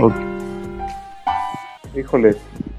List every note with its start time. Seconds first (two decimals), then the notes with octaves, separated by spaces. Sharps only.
0.08 G3 F4
0.79 G5
1.27 F#5 G5 A5 B5 D6